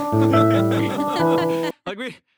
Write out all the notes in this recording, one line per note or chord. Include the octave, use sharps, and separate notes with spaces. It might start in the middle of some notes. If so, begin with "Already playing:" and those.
Already playing: D4
A2
A2 E5
G3
D4
D4
E3 B4
E3